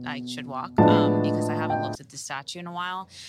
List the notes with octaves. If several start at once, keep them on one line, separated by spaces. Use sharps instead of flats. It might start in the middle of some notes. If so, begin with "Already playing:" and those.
Already playing: B2
A2 F3 G#3 B3 D4 A5
G5